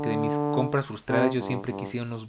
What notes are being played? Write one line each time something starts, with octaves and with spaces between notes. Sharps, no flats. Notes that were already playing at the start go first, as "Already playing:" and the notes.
Already playing: D3
C3
G2
G2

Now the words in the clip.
que de mis compras frustradas yo siempre quise unos